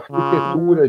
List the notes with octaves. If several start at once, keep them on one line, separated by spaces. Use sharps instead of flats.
C#3 F4
F3